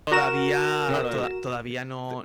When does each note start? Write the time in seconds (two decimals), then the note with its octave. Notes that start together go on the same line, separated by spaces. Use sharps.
0.12 F#4 A#4 A#6 E7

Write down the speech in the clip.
Todavía, No, no, toda- todavía no.